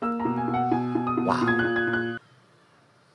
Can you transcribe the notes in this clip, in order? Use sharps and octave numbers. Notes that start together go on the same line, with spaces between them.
A#3 E6
A#5
B2
G#5
B2
F#5
B2 G#5
B2
D#6
B2
A#2
G#6
A#2 F#6
G#6
A#2
F#6